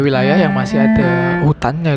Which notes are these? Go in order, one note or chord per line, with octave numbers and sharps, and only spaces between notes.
G3
A3
F3